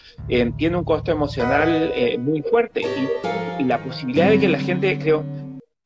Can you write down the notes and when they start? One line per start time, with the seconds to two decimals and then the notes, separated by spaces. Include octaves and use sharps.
0.18 A1 D2
1.40 B4 D#5 F#5
2.82 G4 A4 C#5 D#5 A5
3.23 F3 A4 A#4 F5 G#5
3.71 D#3
4.15 D3 F#3 G3 C4